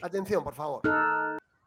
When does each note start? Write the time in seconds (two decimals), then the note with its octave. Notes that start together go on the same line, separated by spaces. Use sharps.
0.84 D#4 A4 F6 F#6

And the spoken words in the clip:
Atención, por favor.